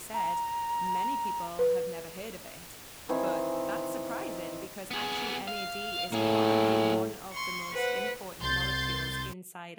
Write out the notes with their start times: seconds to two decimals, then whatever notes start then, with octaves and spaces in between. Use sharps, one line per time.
0.14 A#5
1.59 B4
3.09 D#3 E3 C4
4.91 B3 G#4
5.48 F5
6.12 A2 A#3 G#4
7.33 C6 C#6
7.73 B4 C5 F#5
8.40 C2 C6 G6 A6